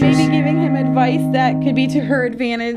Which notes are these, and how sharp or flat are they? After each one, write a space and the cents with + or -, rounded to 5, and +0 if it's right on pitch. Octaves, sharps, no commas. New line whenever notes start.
D#3 +0 C4 +0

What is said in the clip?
she may be giving him advice that could be to her advantage